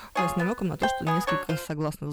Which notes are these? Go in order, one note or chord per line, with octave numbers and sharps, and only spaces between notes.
F4 G#4 C#5
B3
C5 G5
B3 G#4
F#3 D4 C#5
F4 C5